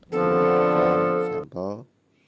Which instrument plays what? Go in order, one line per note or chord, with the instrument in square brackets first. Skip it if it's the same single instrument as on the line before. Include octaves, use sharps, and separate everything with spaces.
[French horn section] D3 B3 C4 [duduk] F3 [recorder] A4